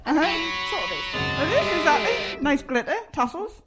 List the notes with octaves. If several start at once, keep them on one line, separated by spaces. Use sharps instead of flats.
F#3 B5 C#6
G#1 C#2 F#2 G#3 A6
G3 B3 D4 F#4 D#5 E5